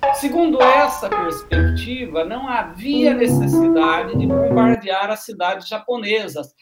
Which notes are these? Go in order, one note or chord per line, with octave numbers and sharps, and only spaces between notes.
C#5 G#5
D5 F#5 G5 A5 C6 C#6
G#4
E2 G6
B3
C#2
E4
C6
A#4
F1
C#5
B2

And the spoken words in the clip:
Segundo essa perspectiva, não havia necessidade de bombardear as cidades japonesas.